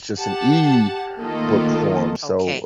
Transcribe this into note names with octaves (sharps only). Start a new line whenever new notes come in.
G4 F#5 A5
D#3 A3 A#3 F4 A4 D#5